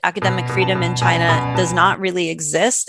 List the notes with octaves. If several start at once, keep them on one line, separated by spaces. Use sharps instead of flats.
B2
B2
A5
B2
B2 G#5
B2 B5
B2 A5